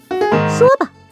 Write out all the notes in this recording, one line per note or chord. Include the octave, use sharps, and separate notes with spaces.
F#4
G#4
G#2 D#3 A#4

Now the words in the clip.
说吧，